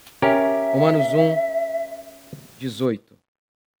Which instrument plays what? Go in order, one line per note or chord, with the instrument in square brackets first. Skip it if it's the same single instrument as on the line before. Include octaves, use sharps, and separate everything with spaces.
[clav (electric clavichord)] C#4 G4 A#4 [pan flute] E5